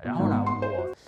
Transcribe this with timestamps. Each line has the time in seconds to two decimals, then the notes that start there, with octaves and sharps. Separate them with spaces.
0.05 B2
0.19 G#1
0.31 B3
0.46 C6
0.62 C5
0.78 F#4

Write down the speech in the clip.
然后呢，我